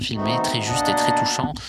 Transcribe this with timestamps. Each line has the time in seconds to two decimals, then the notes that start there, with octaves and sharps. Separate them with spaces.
0.14 D#3 A3 B3 C4 D#4 F#4
0.42 D#3
0.66 B2 A#3 D4 D#5 F#5 A5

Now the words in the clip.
filmé, très juste et très touchant,